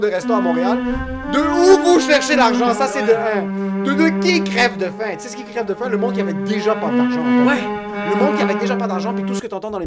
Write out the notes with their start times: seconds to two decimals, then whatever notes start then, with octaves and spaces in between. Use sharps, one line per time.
0.19 B3
0.90 C4
1.26 D4
1.96 C4
2.31 B3
2.66 G#3
3.02 G#3
3.36 G3
4.76 G#3
5.83 G3
6.52 G#3
6.88 B3
7.24 B3
7.59 G#3
7.93 G#3
8.64 G3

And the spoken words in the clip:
de resto à Montréal. De où vous cherchez l'argent? Ça, c'est Ouais. de un. De, de qui crève de faim? Tu sais ce qui crève de faim? Le monde qui avait déjà pas d'argent avant. Ouais. Le monde qui avait déjà pas d'argent, puis tout ce que tu entends dans les